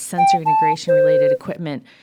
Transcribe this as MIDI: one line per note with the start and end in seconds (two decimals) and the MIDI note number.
0.18 0.35 79
0.46 0.72 81
0.88 1.34 72